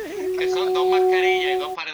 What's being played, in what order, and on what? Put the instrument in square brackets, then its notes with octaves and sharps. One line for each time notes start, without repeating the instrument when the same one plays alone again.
[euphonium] F#4